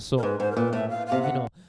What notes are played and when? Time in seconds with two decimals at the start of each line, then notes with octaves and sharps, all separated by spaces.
0.18 A#4
0.23 G#2 B4
0.40 G#2 C5
0.52 A#4
0.57 A#2 B4
0.73 A2 E5
0.89 F5
1.07 F5
1.12 C3
1.22 F#5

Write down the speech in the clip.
So, you know,